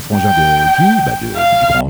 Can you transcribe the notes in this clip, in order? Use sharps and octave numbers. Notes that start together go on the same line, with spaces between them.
G5
F5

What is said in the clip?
frangin de qui? Bah Du grand